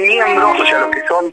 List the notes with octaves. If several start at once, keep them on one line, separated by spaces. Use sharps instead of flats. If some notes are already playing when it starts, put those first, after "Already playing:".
G4
F#4
D4
F4
D#4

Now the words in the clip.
miembros, o sea, a los que son